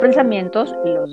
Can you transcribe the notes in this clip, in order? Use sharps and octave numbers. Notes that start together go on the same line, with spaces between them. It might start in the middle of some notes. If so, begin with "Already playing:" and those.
Already playing: A3 C4 F4
G4
A3 C4 F4 G#4